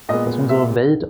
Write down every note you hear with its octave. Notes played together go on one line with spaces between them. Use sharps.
A#2 G#3 B3 D#5
E5